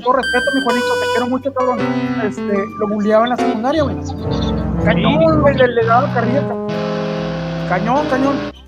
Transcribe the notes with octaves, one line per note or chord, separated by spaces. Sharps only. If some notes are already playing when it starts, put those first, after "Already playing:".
G6
B4
C#5 C#6
C3 B3 B4
A3
D6
B3 C4 F#4 A4 F5
F2 D3
C2 F2 A2 D3 D#3 A3
A2 D3 E3 F3
D#2 C3 G3 A3 C4
B1
G#3
E3 C4
D#3 G#3 D4